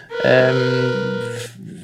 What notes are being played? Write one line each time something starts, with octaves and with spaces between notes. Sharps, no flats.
A#4 B4